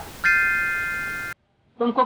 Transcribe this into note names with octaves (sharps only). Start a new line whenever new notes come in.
F6 G6 A6 C7 D#7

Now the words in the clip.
है? तुमको